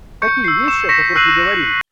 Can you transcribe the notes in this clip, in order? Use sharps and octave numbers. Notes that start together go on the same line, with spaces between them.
C#6 G6 C#7
E6 C7
C#6 E7
C#6 A#6 B6 C#7 E7
E6 F#6 C7 D#7 F#7